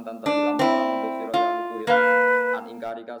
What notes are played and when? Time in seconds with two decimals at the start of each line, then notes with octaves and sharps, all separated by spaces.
0.26 D4
0.59 C4 E4
1.34 F4
1.87 A#3 B4 F5